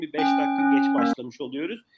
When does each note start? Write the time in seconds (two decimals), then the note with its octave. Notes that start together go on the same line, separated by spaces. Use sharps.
0.18 C#4 G5
0.59 C#4
0.98 A#3